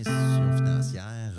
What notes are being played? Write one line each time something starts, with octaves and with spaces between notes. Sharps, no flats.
C3 A3